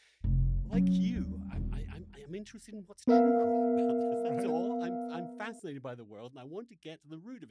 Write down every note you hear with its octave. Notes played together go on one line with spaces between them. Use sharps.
F1 C3
F#3 C#4
D#2 G3
E1 C4
B3 A#4 E5 F5